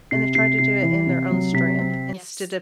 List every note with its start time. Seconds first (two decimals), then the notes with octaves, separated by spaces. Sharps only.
0.11 C3 C7
0.35 C3 C7
0.59 C3 C7
0.82 E3
1.07 C3
1.31 F#3
1.53 C3 B6
1.78 C4